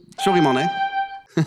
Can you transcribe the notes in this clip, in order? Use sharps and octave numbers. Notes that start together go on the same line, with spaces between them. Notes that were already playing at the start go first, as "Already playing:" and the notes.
G5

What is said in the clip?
Sorry man, hè?